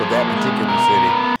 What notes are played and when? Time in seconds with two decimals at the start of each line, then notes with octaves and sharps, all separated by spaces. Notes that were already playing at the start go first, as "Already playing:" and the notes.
Already playing: F3 G#4
0.11 A#3
0.30 G#3
0.50 B2
0.68 B2 A#4
0.88 B2
1.08 B3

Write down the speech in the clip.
of that particular city.